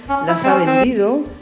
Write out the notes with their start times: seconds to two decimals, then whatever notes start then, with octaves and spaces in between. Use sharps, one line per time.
0.09 C#4
0.28 E4
0.44 C4
0.48 C#4
0.66 C4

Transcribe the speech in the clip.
las ha vendido,